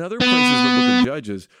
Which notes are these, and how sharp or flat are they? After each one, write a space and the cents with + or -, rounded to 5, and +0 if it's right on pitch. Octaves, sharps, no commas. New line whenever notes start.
B3 +15